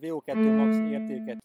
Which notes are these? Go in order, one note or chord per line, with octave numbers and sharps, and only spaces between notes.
A3